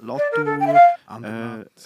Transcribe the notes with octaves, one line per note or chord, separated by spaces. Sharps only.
D5
A#4
A4
G5
E5
F5